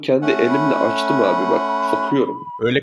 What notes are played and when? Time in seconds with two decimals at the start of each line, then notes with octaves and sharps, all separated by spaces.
0.22 A3 C#4 F#5
0.49 B5